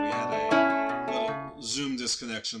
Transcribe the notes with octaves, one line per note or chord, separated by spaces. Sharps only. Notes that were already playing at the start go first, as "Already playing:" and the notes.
Already playing: D4
B2
A3
B2 C#4 E4
A3
B2
A3
C#3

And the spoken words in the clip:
we had a little Zoom disconnection